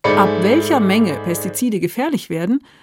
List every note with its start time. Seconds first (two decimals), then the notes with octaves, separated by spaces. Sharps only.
0.04 G#2 G#3 A3 D5 B5 C#7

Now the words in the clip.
Ab welcher Menge Pestizide gefährlich werden,